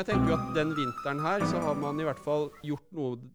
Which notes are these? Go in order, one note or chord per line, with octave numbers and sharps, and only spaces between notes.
C2 B2 G#3 C4 D6
D6
D#6
F6
E6
E6
D#6
D#6
G#1 G#2 E3 G3 B3 D6
D6
C#6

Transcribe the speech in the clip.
Jeg tenker jo at den vinteren her så har man i hvert fall gjort noe